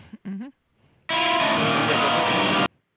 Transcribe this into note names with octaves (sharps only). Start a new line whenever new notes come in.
E4 F4
A3 C#4 D4 D#5 E5 A5
A#2 D#3
F4 A#4 B4 D#5 F5 F#5
G2 B2 F#3 D#4 E4 G4
G2 C3 G3 D#4 G#4 F5